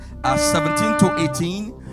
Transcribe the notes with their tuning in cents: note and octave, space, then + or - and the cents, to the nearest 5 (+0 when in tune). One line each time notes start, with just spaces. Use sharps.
D4 +20